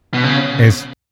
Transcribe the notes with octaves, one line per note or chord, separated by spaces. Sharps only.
B2
C#3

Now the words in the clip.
es